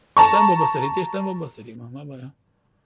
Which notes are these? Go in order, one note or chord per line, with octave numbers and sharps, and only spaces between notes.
A5 A#5 C#6